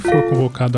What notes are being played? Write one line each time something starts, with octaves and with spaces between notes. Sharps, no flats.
F4 A4 F5